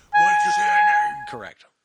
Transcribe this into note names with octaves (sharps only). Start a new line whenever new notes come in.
G#5